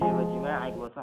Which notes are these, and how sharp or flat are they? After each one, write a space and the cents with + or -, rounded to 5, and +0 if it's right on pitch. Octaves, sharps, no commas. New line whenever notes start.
F3 +0 G#3 +10 G#5 +5